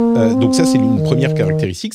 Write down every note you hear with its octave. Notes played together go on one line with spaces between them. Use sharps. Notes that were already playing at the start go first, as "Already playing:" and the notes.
Already playing: A#3
C4
D#3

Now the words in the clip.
donc ça, c'est une première caractéristique.